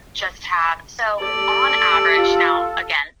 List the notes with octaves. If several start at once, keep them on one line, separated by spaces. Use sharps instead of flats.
G4 A4 D5
F4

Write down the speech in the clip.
just have so on average now again